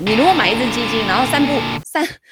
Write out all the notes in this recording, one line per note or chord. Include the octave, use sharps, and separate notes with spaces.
A#2 D3